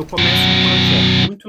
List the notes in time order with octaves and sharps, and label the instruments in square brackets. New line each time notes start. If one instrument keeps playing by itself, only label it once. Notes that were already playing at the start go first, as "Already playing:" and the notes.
[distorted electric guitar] F#2 B2